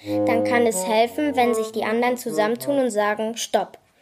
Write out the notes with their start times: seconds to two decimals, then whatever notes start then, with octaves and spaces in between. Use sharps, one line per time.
0.01 G#2
0.71 F#3
1.00 F#2
1.40 A3
1.70 A#2
2.27 D#3
2.56 C3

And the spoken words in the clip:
dann kann es helfen, wenn sich die anderen zusammentun und sagen Stopp.